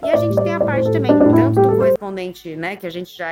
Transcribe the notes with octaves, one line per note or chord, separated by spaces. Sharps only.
E5
A2 D5
G3
D5
G3
A2 D5
C5
A2
A4
G3
G3 D4
D4
A2
E4
A2
G3 G4
A4
G3
C5